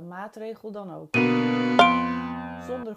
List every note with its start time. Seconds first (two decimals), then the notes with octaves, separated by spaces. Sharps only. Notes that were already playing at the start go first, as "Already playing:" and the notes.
1.14 B2 D3 A#3 B3 D#7
1.79 F2 F5 C6 D7